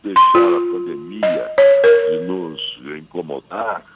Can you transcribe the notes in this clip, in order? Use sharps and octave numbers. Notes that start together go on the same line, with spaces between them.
C6
F4
D#5
C#5
A#4